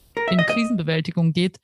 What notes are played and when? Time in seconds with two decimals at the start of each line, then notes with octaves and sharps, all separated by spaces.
0.17 A#4
0.28 E5
0.39 D#5
0.50 D#5